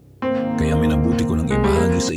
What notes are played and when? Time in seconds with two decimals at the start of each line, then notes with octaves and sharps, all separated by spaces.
0.22 G#2 D#3 A#3 C4
1.51 G#3
1.64 G3
1.76 F3 A#3 C4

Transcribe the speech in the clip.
Kaya minabuti ko ng ibahagi sa